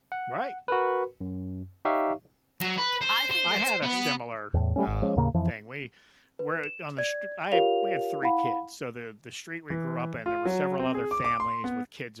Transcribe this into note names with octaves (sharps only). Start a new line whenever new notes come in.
F#5
F#4 A#4 B4
F#2
D#4 G4 C#5 E5 F5 C#6
F#3
B4
C5
C5
B3
E2 A2
G3 A3 C#4
G#1
F3 G#3 C#4
D#2 A2 C#3 A#3
F2 E3 F3
B4
E7
D5 G#6
F4 G4 A#4 C#5 F5 F7
E4 F5 F#5 B5
E3
F4
F#3
C4
G#4
D6
D6
C6
B3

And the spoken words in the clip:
Right. I think I had a similar uh, thing. We were on the str- I we had three kids. So the the street we grew up in, there were several other families with kids